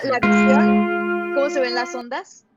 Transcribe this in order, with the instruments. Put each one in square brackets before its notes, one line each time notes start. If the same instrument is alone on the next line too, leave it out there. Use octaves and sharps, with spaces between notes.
[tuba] G#3 [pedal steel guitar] F4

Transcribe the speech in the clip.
sí. la visión, cómo se ven las ondas.